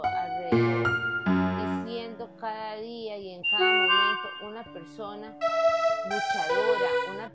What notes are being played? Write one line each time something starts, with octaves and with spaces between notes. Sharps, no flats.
F#5
A#2
F6
F#2
F7
F#4
C6 D6 G6
E5
G5
B4